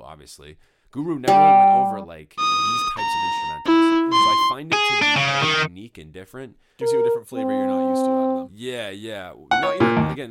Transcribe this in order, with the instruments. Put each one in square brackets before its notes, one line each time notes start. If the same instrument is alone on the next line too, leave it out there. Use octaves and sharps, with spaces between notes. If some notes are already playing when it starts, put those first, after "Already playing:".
[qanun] G3
[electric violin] D#6
A#5
E4
C6
[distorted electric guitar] G#4
D4
C#3
D#3
[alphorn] A#4
C4
[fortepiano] F#5
C#5
A#2
D#2